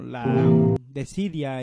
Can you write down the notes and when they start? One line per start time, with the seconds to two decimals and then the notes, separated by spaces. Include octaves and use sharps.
0.25 A2 C3 E3 A#3